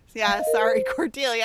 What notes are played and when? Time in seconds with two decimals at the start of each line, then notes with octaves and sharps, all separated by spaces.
0.24 F5
0.35 D#5
0.47 A#4
0.59 C5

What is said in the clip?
Yeah, sorry, Cordelia.